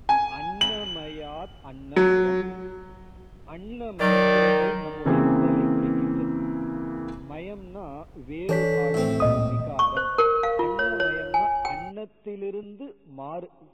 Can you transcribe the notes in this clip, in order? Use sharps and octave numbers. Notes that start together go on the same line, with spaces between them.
G#5
F#7
F#3
D#3 F#3 D5
C#3 E3 A#3 C4 G#4
E3 D4 A4 C#5 B6
A2 C4
C#2 A#2 D#5 D#6
C#6
C5
A#4
F5
F4
C#5
C#5
G#5
G5